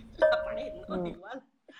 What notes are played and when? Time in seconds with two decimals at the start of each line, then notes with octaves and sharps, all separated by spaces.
0.22 C#5 D#5